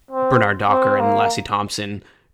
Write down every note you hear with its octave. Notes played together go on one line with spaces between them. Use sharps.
C4
C4
A#3